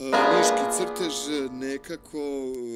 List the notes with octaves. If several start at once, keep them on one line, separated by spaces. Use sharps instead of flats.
A#3 B3 D4 F4 G#4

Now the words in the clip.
Niški crtež nekako